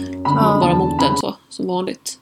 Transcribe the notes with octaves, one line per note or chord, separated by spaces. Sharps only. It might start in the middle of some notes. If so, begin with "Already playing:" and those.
Already playing: F#2
D3 B5
E2 A5
C#3 B5